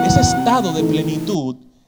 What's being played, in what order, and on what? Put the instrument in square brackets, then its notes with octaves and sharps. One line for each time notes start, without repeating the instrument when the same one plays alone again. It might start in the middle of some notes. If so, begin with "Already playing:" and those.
Already playing: [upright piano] F#2 E3 B3 E4 [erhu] F#5
[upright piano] C3
E3 A3 D#4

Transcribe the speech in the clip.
Ese estado de plenitud